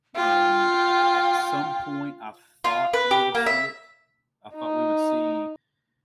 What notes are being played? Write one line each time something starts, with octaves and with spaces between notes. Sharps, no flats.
F4 G5
F4
B4
G4
A#3
E5
D#4